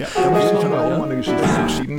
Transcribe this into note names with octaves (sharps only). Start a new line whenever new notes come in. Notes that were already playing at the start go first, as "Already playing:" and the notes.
F3 F#3 F#4 G#4
G#3 F#4 G#4 D#5 G#5
D#4
F#3 D4 E4
B1 E2 G2 A#2 D3 E3
D#2